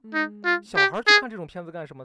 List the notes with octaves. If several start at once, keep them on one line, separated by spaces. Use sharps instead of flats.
D#4
F4
G4
G#4